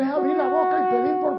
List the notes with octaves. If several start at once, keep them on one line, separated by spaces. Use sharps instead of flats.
F#4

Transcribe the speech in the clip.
es abrir la boca y pedir por